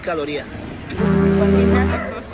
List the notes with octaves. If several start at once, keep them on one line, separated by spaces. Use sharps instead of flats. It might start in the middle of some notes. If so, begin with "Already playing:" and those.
E2 G3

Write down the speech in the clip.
calorías. ¿Por el gimnasio?